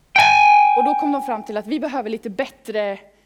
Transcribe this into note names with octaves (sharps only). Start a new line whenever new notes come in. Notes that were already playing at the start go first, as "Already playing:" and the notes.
G5 G#5